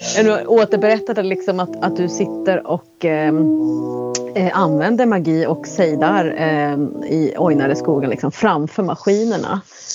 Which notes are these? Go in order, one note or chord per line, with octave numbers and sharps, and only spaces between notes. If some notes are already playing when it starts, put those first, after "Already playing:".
Already playing: A#2 F3
F4
G4
F#4
A2 E3 E4
E4
D#4
B2
C#4
C3 D#3 D4
D#4
D4
D4
B2 D#4
D4